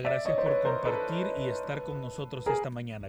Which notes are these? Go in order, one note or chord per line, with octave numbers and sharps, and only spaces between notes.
D5 E5
C#5 D#5
C5
B4 C#5
A#4 C5
A4 B4
G#4 A#4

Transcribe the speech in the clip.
Gracias por compartir y estar con nosotros esta mañana.